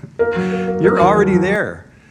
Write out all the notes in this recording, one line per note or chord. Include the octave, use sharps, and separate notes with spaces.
A#3 A#4
F#3
A#3
A#3
F#3 A#4
D#2
F#3
F#3